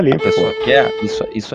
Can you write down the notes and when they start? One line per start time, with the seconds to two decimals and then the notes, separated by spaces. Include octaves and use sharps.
0.19 A4
0.58 A4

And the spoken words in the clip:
limpo, A pessoa pô. quer, isso, isso